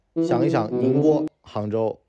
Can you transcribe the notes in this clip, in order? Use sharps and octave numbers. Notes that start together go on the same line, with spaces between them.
E3
F3
E3
B2
C3
D3
D#3